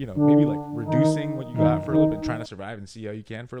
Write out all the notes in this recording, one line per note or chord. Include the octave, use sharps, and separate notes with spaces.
D3 D4
D#3 D#4
D#3 D#4
D#3 D#4